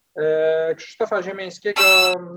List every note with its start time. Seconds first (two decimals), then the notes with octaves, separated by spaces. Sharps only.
1.76 E6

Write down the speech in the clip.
e, Krzysztofa Ziemiańskiego,